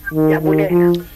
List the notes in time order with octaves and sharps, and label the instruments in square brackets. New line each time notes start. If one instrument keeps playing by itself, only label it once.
[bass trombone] D#3
D#3
F3